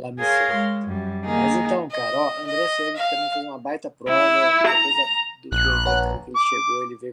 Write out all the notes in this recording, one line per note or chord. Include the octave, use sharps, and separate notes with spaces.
G#4 A#4 C#5 F5 C6
G#3
F#2 G3
D#3 A#3 D#4 G#4
D#5
D#5
F5
E4
A#5
A#1 F#6
B4 C#5 F#5
D6